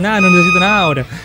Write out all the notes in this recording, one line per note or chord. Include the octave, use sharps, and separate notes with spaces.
D#6